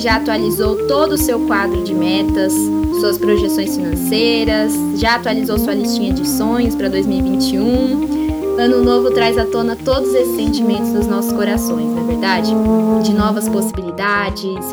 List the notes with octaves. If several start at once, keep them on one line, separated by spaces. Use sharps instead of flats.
C4
D4
F4
G4
A4
G4
D#4
D#4
F4
D#4
F4
F4
D#4
D#4
D4
C4
D#4
D4
C4
C4
A#3
D4
C4
A#3
C4
D4
C4
D4
C4
D4
C4
D4
C4
D4
C4
D4
D4
D#4
D4
D#4
G4
G4
F4
D4
A#3
A#3
A3
G3
A#3
A3